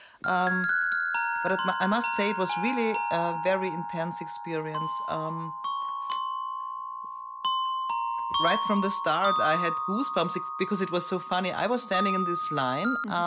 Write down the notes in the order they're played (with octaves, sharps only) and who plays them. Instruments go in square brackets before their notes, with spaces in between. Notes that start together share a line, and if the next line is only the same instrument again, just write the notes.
[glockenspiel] F6
G#6
F6
F#6
F6
A#5
C6
A#5
G#5
A#5
C6
C#6
C6
C6
A#5
C#6
D#6
D#6
F6